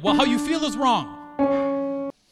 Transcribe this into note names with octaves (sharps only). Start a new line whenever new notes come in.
D4
C#4